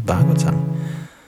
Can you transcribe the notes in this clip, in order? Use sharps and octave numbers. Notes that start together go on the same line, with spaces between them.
C#3 E3